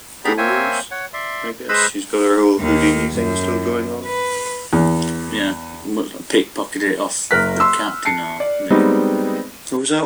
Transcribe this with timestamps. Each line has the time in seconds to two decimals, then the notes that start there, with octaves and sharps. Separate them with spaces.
0.25 B3 G4 G#4 D5 A#5 B5
0.38 A#3 C4 C5 C#5 E5 G#5
0.91 C#5 F#5
1.13 D5 E5 C6
1.69 G#3 B4 C5 D#5 B5 E6
2.59 D#2 D#3
3.12 F#2
4.06 B4
4.73 E2
7.31 F#1 A#4 F6 F#6 B6
7.60 C6 E6
8.05 A5 C7 C#7
8.40 D5
8.70 G3 G#3 B3 C4 D#4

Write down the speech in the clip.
doors. I guess she's got her whole Houdini thing still going on. yeah, pickpocketed it off the captain or the. Or was that?